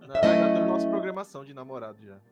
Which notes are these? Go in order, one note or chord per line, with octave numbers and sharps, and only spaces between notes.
E5
F#3 A3 C#4 E4 D#5